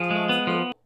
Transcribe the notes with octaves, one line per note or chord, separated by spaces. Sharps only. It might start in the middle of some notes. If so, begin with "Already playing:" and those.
Already playing: F3 G#4
G#3
B3
F3